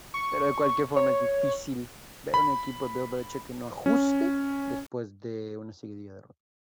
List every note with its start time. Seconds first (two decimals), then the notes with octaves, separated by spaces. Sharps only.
0.14 C#6
0.96 C#5
2.34 B5
3.86 C#4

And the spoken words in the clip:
pero de cualquier forma es difícil ver a un equipo de Bill Belichick que no ajuste después de una seguidilla de derrotas.